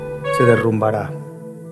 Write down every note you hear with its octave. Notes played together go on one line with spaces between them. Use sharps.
C#5